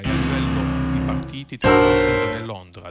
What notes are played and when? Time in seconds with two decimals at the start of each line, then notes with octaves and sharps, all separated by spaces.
0.06 C#2 C3 E3
1.64 B1 G2 F#4 A#4 C5 C#5 A5 E6